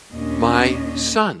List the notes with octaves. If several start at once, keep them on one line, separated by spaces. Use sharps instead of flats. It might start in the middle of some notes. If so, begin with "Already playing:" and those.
D#2 A#2 C#4 D4 D#5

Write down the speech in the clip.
my son.